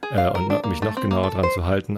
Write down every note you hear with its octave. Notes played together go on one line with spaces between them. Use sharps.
G#4
F5
A#4
D4
A#3
A3
C4
A#3
A4
C5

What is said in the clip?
äh, und no, mich noch genauer dran zu halten.